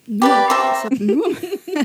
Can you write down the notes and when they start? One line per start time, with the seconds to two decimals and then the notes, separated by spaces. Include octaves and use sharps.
0.22 G4 B4 D5
0.50 C5 E5 G5 A#5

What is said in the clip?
Nur. Ich habe nur.